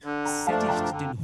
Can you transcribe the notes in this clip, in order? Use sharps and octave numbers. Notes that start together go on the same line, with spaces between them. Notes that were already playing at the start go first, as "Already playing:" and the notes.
D3
G5 A#5
F3 A3 D4 F5 A5
G5 A#5
D3